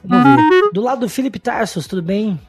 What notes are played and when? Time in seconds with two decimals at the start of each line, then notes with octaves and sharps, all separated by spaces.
0.11 B3
0.24 C#4
0.37 D#4
0.50 F#4
0.62 G#4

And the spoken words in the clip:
Vamos ver. Do lado do Felipe Tarsos, tudo bem?